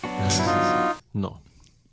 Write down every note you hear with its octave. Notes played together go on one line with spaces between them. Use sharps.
F#3 B3 D4 F#4
E4
D#4 F4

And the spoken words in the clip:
y, no.